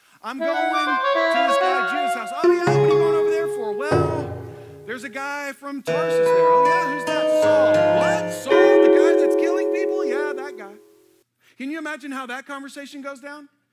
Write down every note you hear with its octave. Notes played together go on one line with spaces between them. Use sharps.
E4
F#5
D6
C5
C#5
E4
F5
C#5
F#4
F6
F5
F4
C#3 G#4
C#6
F#2 A#2 D3
E3
B4
D5
D#4
G#2
F3
D5
E4 F#4 G#4 C#5